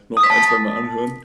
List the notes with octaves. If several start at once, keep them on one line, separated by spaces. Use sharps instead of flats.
D#6
B6
A5